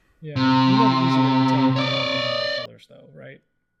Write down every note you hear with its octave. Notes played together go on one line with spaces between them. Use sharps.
C3
C#5 D5